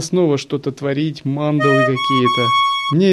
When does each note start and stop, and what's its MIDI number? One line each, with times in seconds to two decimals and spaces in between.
1.60 1.86 75
1.96 2.18 85
2.25 2.90 85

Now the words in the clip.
снова что-то творить, мандалы какие-то. Мне